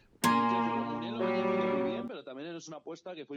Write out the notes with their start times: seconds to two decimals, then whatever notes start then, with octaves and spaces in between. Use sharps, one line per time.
0.24 A#2 A#3 G#5 A#5 C6
1.20 F#3 G3